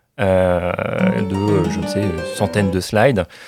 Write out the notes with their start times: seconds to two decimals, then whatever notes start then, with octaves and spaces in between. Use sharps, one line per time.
0.99 F#3
1.18 A4
1.34 A#5
1.48 D#3
1.64 G#3
1.82 D4
2.02 G4
2.18 C5
2.38 E2
2.57 E3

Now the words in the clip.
de, je ne sais, une centaine de slides